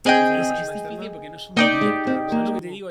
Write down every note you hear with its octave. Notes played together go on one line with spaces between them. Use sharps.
C4 G#4 D#5 G5
A#3 D#4 G4 D5
G#3
C4
A#3